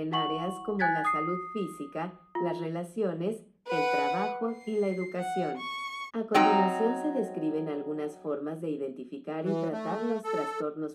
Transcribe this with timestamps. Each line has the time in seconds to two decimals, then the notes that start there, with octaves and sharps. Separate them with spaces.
0.12 E4 F#5 C#6 F#7
0.79 G#5 F#6 G#6 A6 B6
1.05 D#6 C7
2.35 F4
3.67 B4 F#5
4.51 C7
5.17 F#5
5.57 C#6
6.34 F#3 C4 D#4 G5 A#5
9.44 E3
9.72 A3
10.24 A4